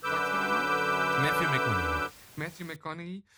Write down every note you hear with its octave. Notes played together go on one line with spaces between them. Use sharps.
F#2 D3 B4 D6 E6 G6